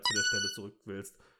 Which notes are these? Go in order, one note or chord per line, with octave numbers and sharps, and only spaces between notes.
B5
A#6
F#6